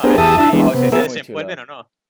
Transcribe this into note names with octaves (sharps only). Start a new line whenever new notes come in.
B3 C4 D4 G4 G#4 A#4
E2 G4 G#4 E5 A5 D#6
D4 E4 E5 A5
E3 G#3 B3 D4
C3 B3
B3 G#4 A#4 E5